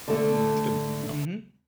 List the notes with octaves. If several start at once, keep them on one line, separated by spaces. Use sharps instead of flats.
D3 A3